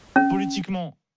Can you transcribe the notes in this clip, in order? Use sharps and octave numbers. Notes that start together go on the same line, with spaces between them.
C#4